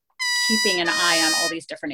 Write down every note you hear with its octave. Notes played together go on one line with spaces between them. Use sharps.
B5
D#5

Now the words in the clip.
keeping an eye on all these different